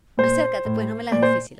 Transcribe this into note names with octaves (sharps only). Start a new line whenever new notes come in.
A#2 C5
A2
A#2 D5
C5